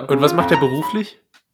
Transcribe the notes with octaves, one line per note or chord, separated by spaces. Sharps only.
C#3
F4
F2
A#5
B5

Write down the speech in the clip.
Und was macht der beruflich?